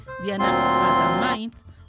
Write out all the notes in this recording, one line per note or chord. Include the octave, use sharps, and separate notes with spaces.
C5
D2 A#2 F#3 C4 F4 C6